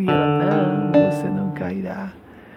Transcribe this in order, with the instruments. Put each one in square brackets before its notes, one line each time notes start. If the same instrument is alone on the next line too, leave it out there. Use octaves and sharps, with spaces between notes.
[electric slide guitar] D3 [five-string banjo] A4
[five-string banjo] D#3
D4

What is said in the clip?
E ela, não, você não cairá.